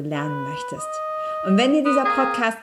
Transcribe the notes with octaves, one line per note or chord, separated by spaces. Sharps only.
B4
D#5
B3
A#3 G#4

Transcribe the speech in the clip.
lernen möchtest. Und wenn dir dieser Podcast